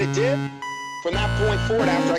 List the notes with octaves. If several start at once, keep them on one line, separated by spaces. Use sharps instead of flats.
C#3
B5
A#1 A#2 F#6
D#3 C4 C#4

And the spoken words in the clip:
it did? From that point forward, after I